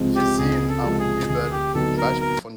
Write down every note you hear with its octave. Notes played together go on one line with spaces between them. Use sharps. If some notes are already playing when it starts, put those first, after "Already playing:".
Already playing: C#2 C3 F3 G#3 C4
G4
C#2 G#4
A4
C3 F3 G#3 C4
G#4
D2 G#4
G4
D3 F#3 B3 D#4 A4
A#4
A#4